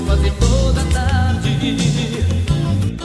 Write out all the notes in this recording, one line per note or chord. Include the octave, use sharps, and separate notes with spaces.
C#2
A#1
D2
F2
C#3
C#4
D3
F2
D3
G2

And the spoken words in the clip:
quase toda tarde.